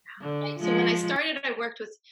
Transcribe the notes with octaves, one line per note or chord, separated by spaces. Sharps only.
D3
F3 G#3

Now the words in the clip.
Right. So when I started, I worked with